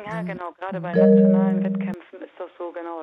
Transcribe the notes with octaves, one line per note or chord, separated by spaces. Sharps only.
F3 G3 A#4 C#5 D#5